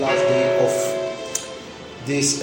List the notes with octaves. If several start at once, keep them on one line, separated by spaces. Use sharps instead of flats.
E4 F#4 G#4 C#5